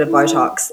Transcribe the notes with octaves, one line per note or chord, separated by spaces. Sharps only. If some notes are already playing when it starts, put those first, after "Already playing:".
E4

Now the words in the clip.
of Botox,